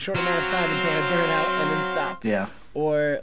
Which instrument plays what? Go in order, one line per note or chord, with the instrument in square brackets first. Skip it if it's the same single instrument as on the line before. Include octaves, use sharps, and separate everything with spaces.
[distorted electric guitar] F#3 [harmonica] C4 F5 C6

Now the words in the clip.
short amount of time until i burn out and then stop Yeah. or